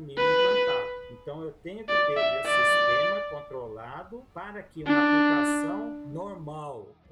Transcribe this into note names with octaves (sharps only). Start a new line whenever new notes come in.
B4
D5
E5
D5
D4